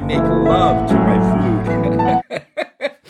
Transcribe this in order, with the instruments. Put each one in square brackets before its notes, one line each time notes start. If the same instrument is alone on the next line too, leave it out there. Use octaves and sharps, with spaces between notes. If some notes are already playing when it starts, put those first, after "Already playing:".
Already playing: [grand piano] F#1
F#2 E3 A3 E4
E5
A1 F#5
A2 F#3 A3 C#4
A2
E3 B3
A5
F#5